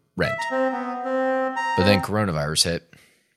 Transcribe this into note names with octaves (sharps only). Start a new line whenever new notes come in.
E5
A#5
C4
B3
C4
A#5
C4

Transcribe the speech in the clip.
rent. But then coronavirus hit